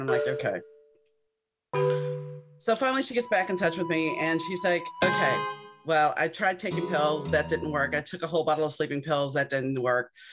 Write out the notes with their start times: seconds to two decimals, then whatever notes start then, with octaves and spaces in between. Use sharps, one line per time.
0.08 A4 D5
1.74 D3 G4 B4
3.19 B5
3.64 E3
5.02 D3 G#3 G#4 C5
6.71 E3 F#3 D4 G#4 B4 C#5
7.25 E2 A#5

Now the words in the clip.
I'm like, okay. So finally she gets back in touch with me and she's like, okay, well, I tried taking pills, that didn't work. I took a whole bottle of sleeping pills, that didn't work.